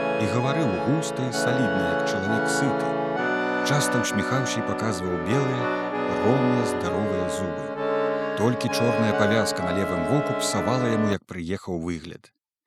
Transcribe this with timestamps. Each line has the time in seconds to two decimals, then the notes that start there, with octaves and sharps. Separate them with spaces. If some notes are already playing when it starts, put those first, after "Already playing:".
Already playing: C#3 E3 A3 C#4 G#5
0.40 C#3 E3 A3 C#4
1.32 C#3 E3 A3 C#4 F#5
2.23 C#3 E3 A3 C#4
3.16 B2 F#3 B3 D4 F#5
4.08 B2 F#3 B3 D4
4.99 B2 F#3 B3 D4 A4
5.30 G#4
5.60 F#4
5.92 B2 F#3 B3 D4 G#4
6.83 D3 G#3 C#4
7.75 D3 G#3 C#4 A4
8.20 C#5
8.67 D3 G#3 C#4 G#5
9.12 F#5
9.59 D3 G#3 C#4 E5
10.51 D3 G#3 B3 D4